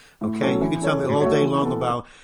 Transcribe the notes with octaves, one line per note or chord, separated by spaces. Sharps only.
A2
F#3 C#4 A4 C#5
E3
C#4 A4 C#5
B2
A3 F#4 C#5
E3
B3 A4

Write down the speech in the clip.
Okay, you can tell me all mm-hmm. day long about